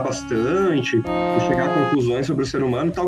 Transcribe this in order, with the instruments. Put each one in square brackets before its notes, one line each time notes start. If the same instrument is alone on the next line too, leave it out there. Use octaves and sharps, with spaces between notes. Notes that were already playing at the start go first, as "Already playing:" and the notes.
Already playing: [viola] C#4
[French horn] F3 [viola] D#4
[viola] G#4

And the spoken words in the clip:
bastante e chegar a conclusões sobre o ser humano e tal?